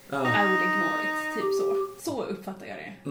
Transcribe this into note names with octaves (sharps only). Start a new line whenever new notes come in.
D#4
G4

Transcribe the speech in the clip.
ja. I will ignore it, typ så. Så uppfattar jag det.